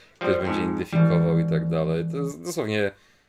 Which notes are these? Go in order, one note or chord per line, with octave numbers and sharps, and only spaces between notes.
F3 G3 C4
F2 G#2
G#1 E3 G3